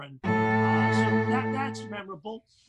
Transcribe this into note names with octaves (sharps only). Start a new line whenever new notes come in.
A2 A4